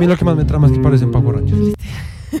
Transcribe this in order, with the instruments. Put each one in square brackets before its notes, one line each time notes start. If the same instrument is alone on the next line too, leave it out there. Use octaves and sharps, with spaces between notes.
[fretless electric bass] C3
D2
C3
A#2
C#3
G1
G#3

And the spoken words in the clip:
mí lo que más me trama es que parecen Paco Rangers.